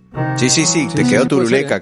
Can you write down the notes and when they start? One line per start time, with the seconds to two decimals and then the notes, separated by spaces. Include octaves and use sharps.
0.13 C3 D#3
0.56 E3 F#3
0.96 C3 B3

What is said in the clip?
Sí, sí, sí, Sí, te sí, quedó sí, turuleca, ¿eh?